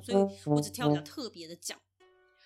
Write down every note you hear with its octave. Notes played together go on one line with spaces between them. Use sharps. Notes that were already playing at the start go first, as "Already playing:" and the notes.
G3
D3
D3